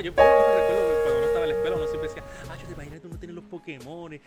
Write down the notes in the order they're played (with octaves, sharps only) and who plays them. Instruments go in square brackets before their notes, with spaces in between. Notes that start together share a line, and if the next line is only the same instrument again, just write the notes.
[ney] A#4 [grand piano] C#5 D#5 G#5